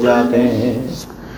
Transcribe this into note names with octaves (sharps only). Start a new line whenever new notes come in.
G#4
B3
C4
D#5
C#4